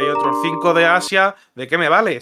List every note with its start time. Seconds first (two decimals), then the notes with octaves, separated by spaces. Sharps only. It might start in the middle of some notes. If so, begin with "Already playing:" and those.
Already playing: D4 G4 A#4 D5 D6
0.15 A#5
0.24 D4 C6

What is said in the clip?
y otros cinco de Asia, ¿de qué me vale?